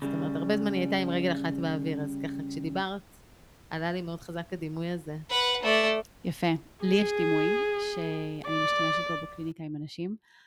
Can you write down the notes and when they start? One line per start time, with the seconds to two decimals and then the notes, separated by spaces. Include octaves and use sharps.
0.02 C#3 G3
5.30 B4 F#5
5.63 A3 D5
6.85 G#4
8.47 D5